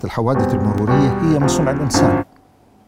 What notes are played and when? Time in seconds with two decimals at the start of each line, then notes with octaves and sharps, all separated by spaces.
0.34 E2 B2 G3 C4
0.87 E2 B2 G3
1.41 D2 C3 F3
1.94 G#1 F#2 D3 F3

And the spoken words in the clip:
الحوادث المرورية هي من صنع الإنسان.